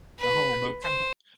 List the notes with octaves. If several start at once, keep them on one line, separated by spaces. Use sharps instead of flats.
B4
C5